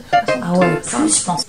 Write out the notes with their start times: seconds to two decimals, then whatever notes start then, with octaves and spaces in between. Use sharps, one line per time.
0.13 D5 F5
0.28 C5 D#5
0.61 F4 A4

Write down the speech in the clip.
60. Ah ouais, Enfin, plus, je pense.